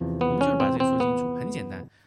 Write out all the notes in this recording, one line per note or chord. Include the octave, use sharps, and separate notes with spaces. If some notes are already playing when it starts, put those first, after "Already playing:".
Already playing: E2 C3 F3
B3
C#4
C4
C4
B3